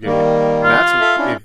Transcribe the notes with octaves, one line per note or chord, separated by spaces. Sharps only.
D#3 G3 A#3
F4
A4 E5 F5
C#4 D4 E4